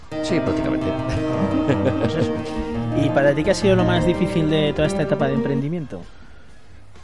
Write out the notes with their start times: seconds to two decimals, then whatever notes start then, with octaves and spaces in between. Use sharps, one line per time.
0.11 D#3
0.29 C3
0.47 D#3
0.64 D#3
0.81 C3
0.99 C3
1.17 D#3
1.33 G2
1.51 D#3
1.69 G2
1.87 D#3
2.04 A#3
2.21 D#3
2.39 D#3
2.56 A#3
2.74 A#2
2.92 D#4
3.08 F3
3.26 F3
3.44 F3
3.61 A#2
3.79 D#4
3.96 C5
4.14 G3
4.31 G3
4.49 G3
4.67 F4
4.84 G3
5.02 G3
5.20 A#3
5.36 A#3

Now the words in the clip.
Sí, prácticamente. Ah, pues eso. ¿Y para ti qué ha sido lo más difícil de toda esta etapa de emprendimiento?